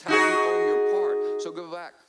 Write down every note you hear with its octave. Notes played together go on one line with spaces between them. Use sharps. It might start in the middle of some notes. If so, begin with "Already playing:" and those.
D#4 F#4 G#4